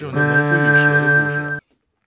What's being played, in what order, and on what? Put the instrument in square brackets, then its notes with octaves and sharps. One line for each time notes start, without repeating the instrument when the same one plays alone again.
[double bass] D3 [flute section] G6